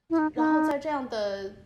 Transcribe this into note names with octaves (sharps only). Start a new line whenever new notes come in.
E4
D#4
D#4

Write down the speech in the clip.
然后在这样的